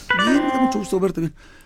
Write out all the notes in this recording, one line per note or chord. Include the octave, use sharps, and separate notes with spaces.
B4
D5
D#4
C4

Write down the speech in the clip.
Bien, me da mucho gusto verte bien.